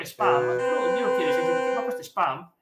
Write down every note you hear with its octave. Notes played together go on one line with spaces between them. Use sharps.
B2 B4
C4 C5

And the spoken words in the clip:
è spam, te lo, glielo chiede CGPT, ma questo è spam?